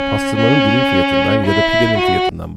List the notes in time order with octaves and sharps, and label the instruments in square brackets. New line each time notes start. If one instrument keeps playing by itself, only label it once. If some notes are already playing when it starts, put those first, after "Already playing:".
Already playing: [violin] C#4
C#4
E4
F#4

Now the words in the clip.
pastırmanın dilim fiyatından ya da pidenin fiyatından